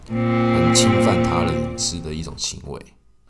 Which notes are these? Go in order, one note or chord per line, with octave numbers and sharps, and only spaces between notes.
A#2 C4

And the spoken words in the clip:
很侵犯他人隐私的一种行为。